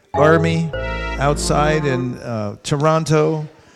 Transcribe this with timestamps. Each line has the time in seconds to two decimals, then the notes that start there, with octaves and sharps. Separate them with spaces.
0.14 F#2 G#4 E5 G#5
0.73 A1 A#4 C5 E5
1.28 F3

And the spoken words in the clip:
army outside in uh, Toronto